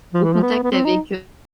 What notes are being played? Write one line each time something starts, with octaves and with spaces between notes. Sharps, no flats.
F3
E3
F3
B3
B3
C4
D#4